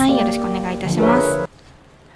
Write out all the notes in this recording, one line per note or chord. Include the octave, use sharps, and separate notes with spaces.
A#3 G4 D5
D3 F3
G#4 A#4 B4 C#5 E5
B4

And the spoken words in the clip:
はい、よろしくお願いいたします。